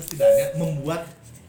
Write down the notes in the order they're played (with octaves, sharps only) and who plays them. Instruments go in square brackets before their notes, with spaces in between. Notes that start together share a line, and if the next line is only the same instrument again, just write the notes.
[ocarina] C#5